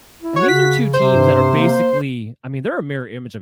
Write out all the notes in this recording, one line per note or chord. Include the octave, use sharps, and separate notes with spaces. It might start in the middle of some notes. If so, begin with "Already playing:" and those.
E4
F#4 C#5
C#3 B6
C3 C5
G2
A#3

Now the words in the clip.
And these are two teams that are basically, I mean, they're a mirror image of